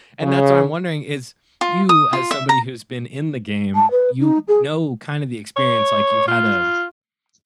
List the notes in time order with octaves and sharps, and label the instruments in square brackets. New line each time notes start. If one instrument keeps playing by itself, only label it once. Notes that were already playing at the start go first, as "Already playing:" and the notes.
[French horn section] C#3
[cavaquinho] F4
D#6
F4
E5
A#5
[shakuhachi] A5
B4
D#4
G#4
[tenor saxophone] C#5
F4